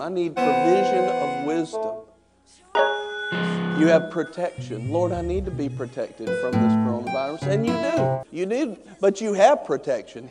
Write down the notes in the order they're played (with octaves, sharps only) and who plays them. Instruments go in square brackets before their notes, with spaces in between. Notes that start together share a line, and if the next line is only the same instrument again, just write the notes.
[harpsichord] E3 B3 [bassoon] C5 [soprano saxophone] F#5
[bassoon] A3
[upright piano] G#4 [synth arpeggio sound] C#5 D#5 A#5 [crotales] F#6
[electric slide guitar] F3 G#3
[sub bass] B2
A2
D2
C2
B2
[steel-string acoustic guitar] B4
A2
G5
C#3
E4
C3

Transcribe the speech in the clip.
I need provision of wisdom. You have protection. Lord, I need to be protected from this coronavirus. And you do. You need, but you have protection.